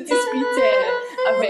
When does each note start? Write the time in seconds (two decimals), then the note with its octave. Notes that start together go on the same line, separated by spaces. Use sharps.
0.11 B4
0.27 A4
0.41 B4
0.57 C5
0.73 C5
0.82 A4
0.87 B4
1.18 C5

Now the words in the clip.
disputer avec